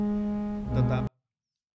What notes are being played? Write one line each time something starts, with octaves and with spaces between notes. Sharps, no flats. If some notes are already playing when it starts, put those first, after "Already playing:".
Already playing: G#3
C2 B2 G#3